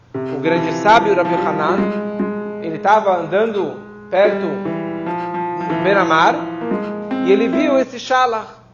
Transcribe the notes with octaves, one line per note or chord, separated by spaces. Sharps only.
C3
F3
E3
F3
F3
G3
G3
G#3
G#3
G3
E3
F3
F3
F3
E3
F3
A#3
G#3
C4
E4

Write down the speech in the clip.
o grande sábio Rabbi Hanan, ele estava andando perto Benamar e ele viu esse shalach.